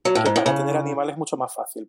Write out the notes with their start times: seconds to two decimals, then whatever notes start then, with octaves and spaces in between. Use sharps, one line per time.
0.05 F#3
0.15 A2
0.25 G#2
0.36 A2
0.46 C#3